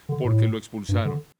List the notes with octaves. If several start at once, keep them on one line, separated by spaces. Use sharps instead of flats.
D3
A2
G2
D3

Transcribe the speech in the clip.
porque lo expulsaron.